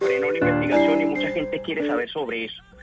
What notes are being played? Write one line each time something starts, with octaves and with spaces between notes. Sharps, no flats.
G4 B4 D5
D#2 A#2 D4 F#6 C7
G3 E4 D5 G#5 A#5 C7
C5 C7
D4 A4